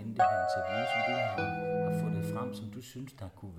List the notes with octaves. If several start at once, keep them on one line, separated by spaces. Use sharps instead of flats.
C#5 D#5 E5 F#5 F#6
F5 G5
G#2 E3 B4